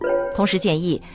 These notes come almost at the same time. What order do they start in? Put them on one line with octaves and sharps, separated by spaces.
F4 B4 C#5 G5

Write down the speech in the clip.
同时建议